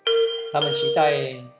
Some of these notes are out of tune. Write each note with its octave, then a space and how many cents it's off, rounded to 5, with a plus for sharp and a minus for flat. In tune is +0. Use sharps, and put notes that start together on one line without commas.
A#4 -35
A#4 +20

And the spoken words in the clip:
他们期待